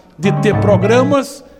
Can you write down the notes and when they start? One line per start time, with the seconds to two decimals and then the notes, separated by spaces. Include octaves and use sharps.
0.24 D3 G3 G#3 C4
0.37 C#4
0.51 C2 G#2 A3 A6 C#7
0.67 A#2 F#3
0.82 E5 G#5